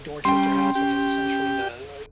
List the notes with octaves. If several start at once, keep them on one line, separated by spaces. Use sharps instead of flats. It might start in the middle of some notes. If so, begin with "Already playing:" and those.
G3 C#4 G5 C6
C#4 G4